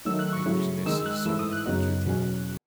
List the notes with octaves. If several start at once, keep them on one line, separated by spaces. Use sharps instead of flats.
D#3 F#3 A3 D#4 E6
F#6
C#6
C#3 F#3 A3 E4
D#3 G#3 D#4 E6
F#6
G#2 E3 A3 E4 E6
D#6
F#6
F#2 C#3 F#3 B3 D#4
E2 B2 F#3 C#4